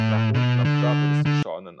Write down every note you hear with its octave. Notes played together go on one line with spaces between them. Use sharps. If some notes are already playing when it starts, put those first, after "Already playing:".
Already playing: A2
B2
D3
D3